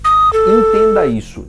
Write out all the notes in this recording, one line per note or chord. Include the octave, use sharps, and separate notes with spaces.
D#6
A4